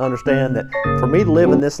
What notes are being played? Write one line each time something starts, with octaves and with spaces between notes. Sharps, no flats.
C#6 E6
C#3 C4 F#6
C#5 A5 C#6 A#6 C7
G1 C#3 A#3 D#6 A6
A2
F#3 B3 C4 F#4 A4 D5